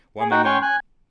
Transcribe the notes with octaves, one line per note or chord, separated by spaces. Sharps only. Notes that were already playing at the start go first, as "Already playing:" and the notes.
G#4
D#4 F#4 F#5 G5
C#4 C#5 G5 C6 C#6
G#5 F#6